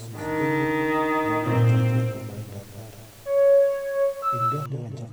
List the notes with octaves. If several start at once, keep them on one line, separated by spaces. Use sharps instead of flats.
D#3 D4
A#2 C4
C#5
E6